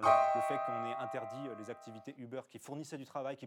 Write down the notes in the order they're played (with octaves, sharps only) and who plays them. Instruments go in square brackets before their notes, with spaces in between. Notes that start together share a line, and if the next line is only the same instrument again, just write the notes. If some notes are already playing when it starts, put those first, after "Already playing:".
[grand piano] D#5 E5 G5 C6 C#6 D#6